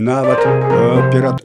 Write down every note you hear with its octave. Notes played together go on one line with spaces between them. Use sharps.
D5
C5
A#4
C3 G#4
G#4
F3 C4 A#4
C3 C5
C4